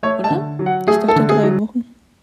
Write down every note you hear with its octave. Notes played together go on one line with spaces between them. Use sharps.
A3 C#5
A5
D3
F#3
F#5
A3 G#4
A4
D3
G#4
F#3